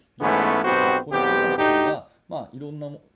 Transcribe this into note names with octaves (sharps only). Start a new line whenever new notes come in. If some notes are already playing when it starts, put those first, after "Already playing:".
G#2 E3 A3 B3 C#4
B1 B3 C4 F#4 G4 C5
B1 E2 B3 C4 G4
D2 D#4 G4